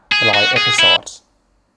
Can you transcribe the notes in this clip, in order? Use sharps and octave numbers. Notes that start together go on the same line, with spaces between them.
G#4
F#4
G#4
E4